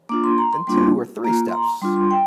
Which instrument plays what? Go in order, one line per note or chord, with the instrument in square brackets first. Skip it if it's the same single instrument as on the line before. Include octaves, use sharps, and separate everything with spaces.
[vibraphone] A#3 D4 F4 D6
C6
A#5
C6
G3 A#3 D4 F4 C6
A#3 A#5
F4
C6
A#5
G3 D4 F4 C6
C6
G5